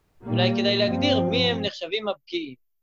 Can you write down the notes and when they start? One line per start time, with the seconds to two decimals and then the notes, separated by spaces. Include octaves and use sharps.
0.24 A#2 G3 A#3
0.85 G2 F3 C4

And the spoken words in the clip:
אולי כדאי להגדיר מי הם נחשבים הבקיאים,